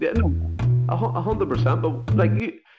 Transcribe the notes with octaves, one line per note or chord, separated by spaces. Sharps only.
E2
B2 E4
G2
A#2 E4
A2 G#3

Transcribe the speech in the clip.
Yeah, no, a hundred percent. But like you,